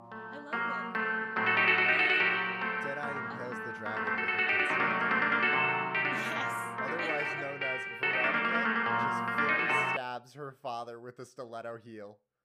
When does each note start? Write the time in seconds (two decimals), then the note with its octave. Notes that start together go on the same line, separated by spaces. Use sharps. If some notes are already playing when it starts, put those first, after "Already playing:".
Already playing: A#2 F#3
0.12 A3
0.53 C3 F#3 A#3
0.95 A3 C4
1.36 A2 F#3 A3 C4
1.46 F#4 A4
1.57 D#4 G4
1.68 F#4 A4
1.78 F#4 A4
1.88 D#4 G4
1.99 F#4 A4
2.10 F#4 A4
2.20 A#2 F#3 G4 A#4
2.61 A3 C4
3.03 A2 F#3 A#3
3.16 A#3
3.31 A3
3.52 A3
3.86 A#2 F#3 A#3
3.97 A3 C4
4.07 A3 C4
4.18 F#4 A4
4.28 F#4 A4
4.39 F#4 A4
4.49 D#4 G4
4.59 D4 F#4
4.69 C3 D#3 F#3 C4 D#4
4.80 A#3 D4
4.91 A3
5.01 A#3
5.11 A3 C4
5.22 A#3 D4
5.32 A#3 D4
5.43 F#4 A4
5.53 C3 D#3 F#3
5.95 D#4 G4
6.05 D4 F#4
6.15 A3
6.26 A#3
6.36 A#2 F#3 A#3
6.78 A3 C4
6.88 D4 F#4
6.99 D#4 G4
7.09 F#4 A4
7.19 A2 F#3 G4 A#4
7.61 G4 A#4
8.02 C3 D#3 F#3 F#4 A4
8.13 D#4 G4
8.24 A#3 D4
8.34 A#3
8.45 A#3
8.55 A#3
8.65 A3
8.76 A#3
8.86 A#2 F#3 A#3
9.28 A#3
9.38 A#3 D4
9.49 C4 D#4
9.59 F#4 A4
9.69 C3 F#3 F#4 A4